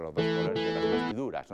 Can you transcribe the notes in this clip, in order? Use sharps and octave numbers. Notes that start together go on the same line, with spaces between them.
E3 A3
E3
A3
B3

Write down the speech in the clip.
los dos colores de las vestiduras,